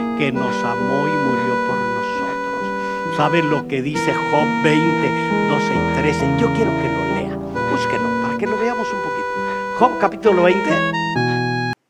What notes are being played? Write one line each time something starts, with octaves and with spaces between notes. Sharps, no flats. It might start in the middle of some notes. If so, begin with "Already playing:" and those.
Already playing: A#3 E4 G#4
G3 B4
G3
A#3
G3
C#4
G3
E3
B3
E3 A#4
A#3
E3
G#3
E2
C#3
E4
G3
A#2 B4
A#3
G4 B4
G4
G3
E4
G#3 A#4
A#4
E3 C#5
A#5
B2 G#5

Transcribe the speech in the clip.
que nos amó y murió por nosotros. ¿Sabe lo que dice Job 20, 12 y 13? Yo quiero que lo lea. Búsquelo para que lo veamos un poquito. Job capítulo 20.